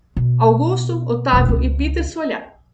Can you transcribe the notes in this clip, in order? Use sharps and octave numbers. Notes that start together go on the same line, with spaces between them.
B2
E1 B1
C#2 C#4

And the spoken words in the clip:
Augusto, Otávio e Peter se olharam.